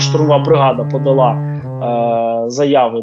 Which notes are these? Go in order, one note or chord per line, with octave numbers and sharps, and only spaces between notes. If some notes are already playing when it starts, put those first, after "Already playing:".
Already playing: C#3
D3
C3